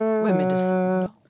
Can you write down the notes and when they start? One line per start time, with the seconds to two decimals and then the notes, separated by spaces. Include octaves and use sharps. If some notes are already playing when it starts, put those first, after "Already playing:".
Already playing: A3
0.29 F#3